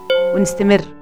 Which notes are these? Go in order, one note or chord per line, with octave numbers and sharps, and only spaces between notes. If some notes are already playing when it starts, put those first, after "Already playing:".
C5